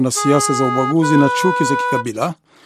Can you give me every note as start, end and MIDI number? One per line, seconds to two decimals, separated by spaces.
0.16 0.91 68
1.03 2.00 71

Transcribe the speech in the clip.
na siasa za ubaguzi na chuki za kikabila.